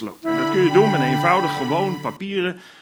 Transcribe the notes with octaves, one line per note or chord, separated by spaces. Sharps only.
D3 E4 B5
G5